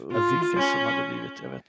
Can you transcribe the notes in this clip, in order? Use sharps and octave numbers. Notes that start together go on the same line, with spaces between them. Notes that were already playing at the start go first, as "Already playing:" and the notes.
F4
C#4